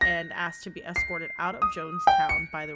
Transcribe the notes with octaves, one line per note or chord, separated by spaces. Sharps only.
A#6
C7
D#6
G5
C#7